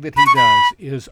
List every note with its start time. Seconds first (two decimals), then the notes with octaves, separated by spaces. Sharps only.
0.17 B5
0.26 C#6
0.36 B5